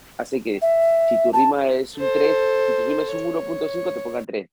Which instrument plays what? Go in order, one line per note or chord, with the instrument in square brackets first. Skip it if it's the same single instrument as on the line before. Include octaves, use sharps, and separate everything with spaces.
[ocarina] E5
A5
[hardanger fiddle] A4 C5
C#5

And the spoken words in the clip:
hace que si tu rima es un 3, si tu rima es un 1.5, te pongan 3,